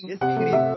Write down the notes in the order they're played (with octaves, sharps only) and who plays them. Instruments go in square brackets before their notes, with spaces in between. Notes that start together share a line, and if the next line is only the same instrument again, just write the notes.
[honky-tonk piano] C3 F#5
A3
C3 E5